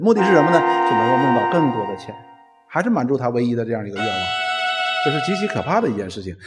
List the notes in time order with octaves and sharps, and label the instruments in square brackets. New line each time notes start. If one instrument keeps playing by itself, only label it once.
[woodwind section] A#3 B3 C#4 F4 G5 A#5
[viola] E5 F#5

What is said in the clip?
目的是什么呢？就能够弄到更多的钱，还是满足他唯一的这样一个愿望。这是极其可怕的一件事情。